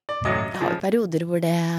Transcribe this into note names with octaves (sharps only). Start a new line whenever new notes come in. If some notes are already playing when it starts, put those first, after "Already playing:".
D5
A1 A2 F#3 D#5
C#3 F3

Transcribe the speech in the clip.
Jeg har jo perioder hvor det